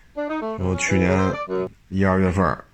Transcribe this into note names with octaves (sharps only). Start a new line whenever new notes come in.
D4
D#4
A3
C3
C#4
E3
C#3
C5
D5
F#2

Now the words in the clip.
说去年一二月份。